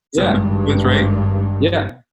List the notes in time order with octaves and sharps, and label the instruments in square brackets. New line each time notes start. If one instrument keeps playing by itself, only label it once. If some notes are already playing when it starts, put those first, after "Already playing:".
[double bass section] G#1 G2